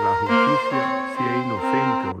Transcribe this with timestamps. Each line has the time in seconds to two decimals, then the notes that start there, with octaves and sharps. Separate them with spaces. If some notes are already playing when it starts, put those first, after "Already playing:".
Already playing: A#4
0.29 A#3 C5
0.72 C4 C#5
1.17 C4 C5
1.60 C4 A#4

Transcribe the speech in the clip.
la justicia si es inocente o